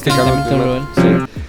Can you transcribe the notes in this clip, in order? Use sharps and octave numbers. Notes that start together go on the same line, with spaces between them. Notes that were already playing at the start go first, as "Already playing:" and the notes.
F4
C3 F3 G3 C#4